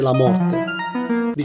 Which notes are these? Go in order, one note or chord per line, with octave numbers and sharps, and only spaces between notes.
D#5
F#3
F3
E4
F6
A#5
B3
A#3